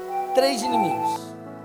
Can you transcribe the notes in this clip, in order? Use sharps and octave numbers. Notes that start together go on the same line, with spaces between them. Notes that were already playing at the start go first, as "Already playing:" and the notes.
G5
G5
F5
A5
G5
A5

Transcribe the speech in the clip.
três inimigos.